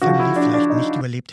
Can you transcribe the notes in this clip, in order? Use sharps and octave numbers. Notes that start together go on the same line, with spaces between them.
C#3 F3 F#4
E4
D4
D4
D#4